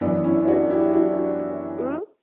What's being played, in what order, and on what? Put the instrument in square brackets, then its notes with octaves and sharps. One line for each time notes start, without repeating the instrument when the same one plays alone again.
[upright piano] F#2 B3 D4
E3
C#4 E4
D4 F#4
E4 G4
D4 F#4